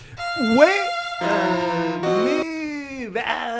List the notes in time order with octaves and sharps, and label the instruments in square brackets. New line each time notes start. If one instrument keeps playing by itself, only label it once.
[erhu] F5
[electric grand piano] F3 E4 F4 [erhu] A#5
[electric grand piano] C4 F#4 [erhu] D#5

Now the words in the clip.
Ouais, euh, mais bah,